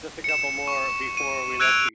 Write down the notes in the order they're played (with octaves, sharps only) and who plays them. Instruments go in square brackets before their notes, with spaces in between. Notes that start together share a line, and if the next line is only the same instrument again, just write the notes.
[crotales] C#7 E7
C#6
D#7
E6 F#6 G#6 D7 F7